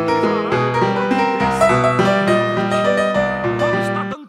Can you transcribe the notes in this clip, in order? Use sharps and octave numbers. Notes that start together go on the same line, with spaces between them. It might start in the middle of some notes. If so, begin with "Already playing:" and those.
Already playing: A2 E3
A#4
G#3
B2 G#4
A#4
G3
B4
C4
A#4
C2 A#4
E5
B2
E5
G3
D5
A#2 D#5
G3
D#5
B3 D5
D#5
C2 D5
A#2
D5
G3